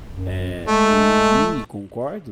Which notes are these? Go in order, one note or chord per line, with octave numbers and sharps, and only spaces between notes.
F#2
G#3 A3